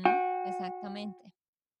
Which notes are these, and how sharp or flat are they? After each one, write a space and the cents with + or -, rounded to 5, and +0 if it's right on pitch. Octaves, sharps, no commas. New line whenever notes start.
F#4 -20 G5 +20